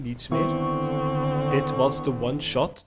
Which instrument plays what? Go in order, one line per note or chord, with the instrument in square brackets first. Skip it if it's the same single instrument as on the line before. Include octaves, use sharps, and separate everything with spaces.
[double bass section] D3 [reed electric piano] D#3 B3 E4 [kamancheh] C4 [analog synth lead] C#6